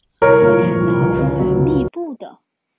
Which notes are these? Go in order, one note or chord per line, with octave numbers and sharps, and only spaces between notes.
C2 A#4 C#5
A#2
F3
C2
C#2
C#3
F#3
C#2